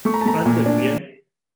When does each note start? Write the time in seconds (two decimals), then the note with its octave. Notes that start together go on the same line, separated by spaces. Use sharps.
0.05 A3 C#6
0.14 A#5
0.21 A5
0.26 A3 A#5
0.46 A#2
0.66 D4